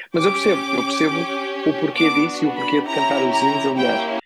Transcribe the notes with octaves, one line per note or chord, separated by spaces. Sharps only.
C#4 G4 D6
C#4 G4
B3 D4 F#4 D6
B5
C#4 E4 G4 A#5
A#5
A#3 C#4 E4 G4 G5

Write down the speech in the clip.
Mas eu percebo, eu percebo o porquê disso e o porquê de cantar os hinos. Aliás,